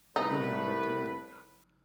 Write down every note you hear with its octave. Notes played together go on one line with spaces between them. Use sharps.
C2 A2 D#4 B4